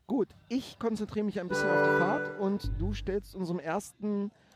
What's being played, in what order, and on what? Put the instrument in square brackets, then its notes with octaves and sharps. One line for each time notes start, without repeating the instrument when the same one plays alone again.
[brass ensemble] D3 G3 [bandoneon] B4
[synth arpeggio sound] G1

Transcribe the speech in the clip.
Gut, ich konzentriere mich ein bisschen auf die Fahrt und du stellst unserem ersten